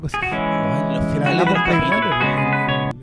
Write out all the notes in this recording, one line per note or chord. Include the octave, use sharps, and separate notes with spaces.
G#4
F#4
E3 G#3 C#4 E4
F#4
B4
G#4
F#4
E4
C#5
B4
G#4
C#3 G#3 B3 F#4
G#4
B4
C#5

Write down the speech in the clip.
cosa que, Bueno, los finales de los Blade capítulos, Runner, el, el, el,